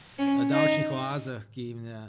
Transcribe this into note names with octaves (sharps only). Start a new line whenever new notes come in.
C#4
D#4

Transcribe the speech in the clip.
o davčnih oazah, ki,